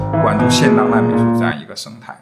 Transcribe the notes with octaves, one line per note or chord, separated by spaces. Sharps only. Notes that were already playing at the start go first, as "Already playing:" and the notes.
Already playing: G#1
E3
B2
G#3
A#2
A#2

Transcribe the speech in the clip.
关注现当代美术这样一个生态。